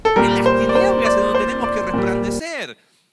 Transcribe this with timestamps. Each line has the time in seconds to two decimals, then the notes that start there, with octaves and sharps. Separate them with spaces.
0.05 A4
0.16 A#2 G3 A#4
0.46 C5
0.69 D5
0.75 C5
1.05 D5
1.35 C5
1.64 D5
1.94 A#2 G3